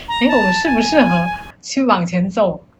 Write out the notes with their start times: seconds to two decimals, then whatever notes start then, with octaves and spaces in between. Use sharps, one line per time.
0.08 A#5
0.28 A5
0.66 G#5